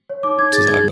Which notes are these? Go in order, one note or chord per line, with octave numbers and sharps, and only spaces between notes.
C#5
D#4 D6
D#4 G#6
G#4 A6
D#4 G#6